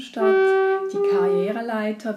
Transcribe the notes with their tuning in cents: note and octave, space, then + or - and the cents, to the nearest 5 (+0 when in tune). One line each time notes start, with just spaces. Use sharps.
G4 -35
G4 +35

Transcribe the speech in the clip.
statt, die Karriereleiter